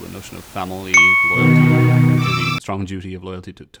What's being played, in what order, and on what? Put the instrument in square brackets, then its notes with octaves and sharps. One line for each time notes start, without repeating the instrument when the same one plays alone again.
[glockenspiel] C#6 C#7
[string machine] B2 D#3
D6 E6